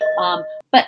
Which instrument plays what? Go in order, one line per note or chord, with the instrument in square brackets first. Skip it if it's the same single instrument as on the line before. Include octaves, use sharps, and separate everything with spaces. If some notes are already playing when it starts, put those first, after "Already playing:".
[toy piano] D#5